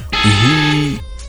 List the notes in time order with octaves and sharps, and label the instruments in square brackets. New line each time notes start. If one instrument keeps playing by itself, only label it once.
[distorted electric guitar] G#4 A4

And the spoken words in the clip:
وهي